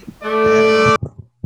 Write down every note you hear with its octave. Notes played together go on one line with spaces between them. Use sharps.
A3 D5